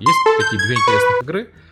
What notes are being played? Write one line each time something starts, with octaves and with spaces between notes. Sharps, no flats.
C6
A4
G6
G#6
C#6
B4